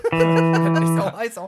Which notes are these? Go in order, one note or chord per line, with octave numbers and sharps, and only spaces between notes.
E3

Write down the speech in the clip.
だってさいそう。